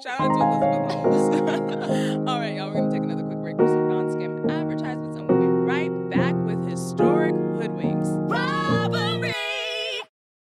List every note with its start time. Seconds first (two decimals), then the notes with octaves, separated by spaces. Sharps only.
0.19 D#3 G#3 C4 C6
0.30 A#5
0.41 F5 G#5
0.62 C#5 F5
1.04 D#3 G#3 C4 F#4 A#4
1.89 D#3 G#3 C4
2.74 D#3 G#3 C4
3.59 D#3 A#3 F#4 A#4
4.44 D#3 A#3
5.29 C3 F3 C4 F#4 A#4
6.14 C3 F3 C4
6.99 D#3 F#3 A#3 F4 G#4
7.84 D#3 F#3 A#3
8.68 A#2 F3 A#3